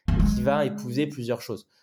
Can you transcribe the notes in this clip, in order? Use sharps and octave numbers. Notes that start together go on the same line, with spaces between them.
A3
G#3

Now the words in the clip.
et qui va épouser plusieurs choses.